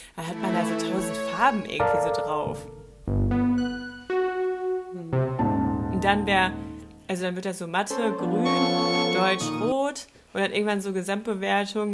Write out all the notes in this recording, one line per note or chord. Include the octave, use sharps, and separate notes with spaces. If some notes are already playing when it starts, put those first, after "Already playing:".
E3 A3 E4
C#5
A4 A#4 D5 F5
G1
B3
F#6
F#4
C3
D#1 G#2 A5
C#4 A4 C5
F3 B3 D4
B3 C#4 A4 C#6
A#2 D#3 D#4 D#6